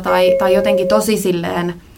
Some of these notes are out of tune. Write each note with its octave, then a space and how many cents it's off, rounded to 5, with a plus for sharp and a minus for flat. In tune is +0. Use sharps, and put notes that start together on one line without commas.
C#5 -35